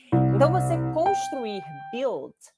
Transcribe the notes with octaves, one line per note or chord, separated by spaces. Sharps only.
C2
G5